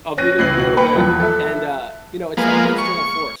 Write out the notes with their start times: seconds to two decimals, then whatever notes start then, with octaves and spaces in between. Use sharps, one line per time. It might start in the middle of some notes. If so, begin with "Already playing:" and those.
0.18 C#4 F#6 A#6 D#7
0.39 C#2 C7 F#7
0.57 B2 F#7
0.77 A#3 B4 G5 B5 C#7 F#7
0.95 E2 F3 F#6
1.20 A4 E5
2.37 F3 G#3 A#3 B3
2.78 C#6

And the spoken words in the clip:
I'll be there in a little bit. And, uh, you know, it's that external force.